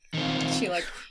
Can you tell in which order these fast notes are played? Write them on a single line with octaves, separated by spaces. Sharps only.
D#3 C4 F4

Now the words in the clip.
She like